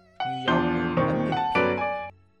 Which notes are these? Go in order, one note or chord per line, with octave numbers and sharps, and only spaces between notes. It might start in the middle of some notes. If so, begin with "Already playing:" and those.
F#5
E2 F3 D4 C6 G6 G7
D#1 D#3 C4 C#6
F#5 A5
G1 F#3 C#4 B4 D5 D7
D5 G#5